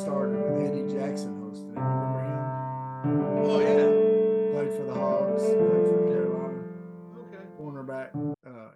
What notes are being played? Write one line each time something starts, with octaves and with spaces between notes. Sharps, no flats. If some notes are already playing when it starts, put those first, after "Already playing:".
Already playing: G3
A3
G3
D3
C3
D3
G3
A3
A3
G3
A3
G3
G3
A3
A3
F3
D3